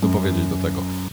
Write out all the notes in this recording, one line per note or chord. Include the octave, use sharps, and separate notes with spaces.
F#2